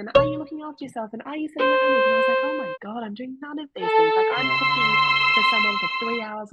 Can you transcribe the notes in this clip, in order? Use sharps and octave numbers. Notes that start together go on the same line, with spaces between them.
C#5
C5
A4
C6 E6